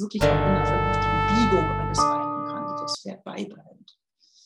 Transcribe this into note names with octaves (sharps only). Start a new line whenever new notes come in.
G1 A#2 D3 D#3 A4
D4 D#6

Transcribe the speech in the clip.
wirklich auch in einer vernünftigen Biegung alles reiten kann, die das Pferd beibehält.